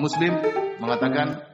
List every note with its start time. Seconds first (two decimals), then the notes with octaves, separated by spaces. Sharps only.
0.13 G#5
0.29 D#4
0.43 A4
0.56 G4
0.87 A#4
1.01 C3